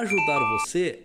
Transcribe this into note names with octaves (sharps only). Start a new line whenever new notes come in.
D7
A5 E7
D6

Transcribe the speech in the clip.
ajudar você